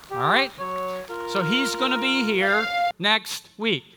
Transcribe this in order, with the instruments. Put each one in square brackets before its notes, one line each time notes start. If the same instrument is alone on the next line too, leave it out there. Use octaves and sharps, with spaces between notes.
[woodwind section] G4
F#3 C#5
F4 A#4
[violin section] F5